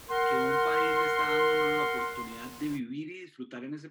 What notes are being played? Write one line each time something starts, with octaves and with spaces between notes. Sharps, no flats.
A#4 F#5 C6